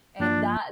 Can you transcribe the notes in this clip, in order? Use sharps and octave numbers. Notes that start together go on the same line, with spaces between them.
G2 F3 A#3 D4 F4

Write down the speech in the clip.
é, da,